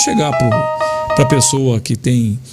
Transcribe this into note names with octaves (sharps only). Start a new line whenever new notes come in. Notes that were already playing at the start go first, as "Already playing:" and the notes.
Already playing: G#5
E5
D#5 A#5
D#5
D#5
D#5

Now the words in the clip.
chegar para a pessoa que tem